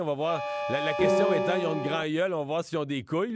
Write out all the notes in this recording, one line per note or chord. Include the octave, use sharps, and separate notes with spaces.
D5 G#5
F#3 G3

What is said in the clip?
On va voir. La, question étant, ils ont une grande gueule, on va voir s'ils ont des couilles,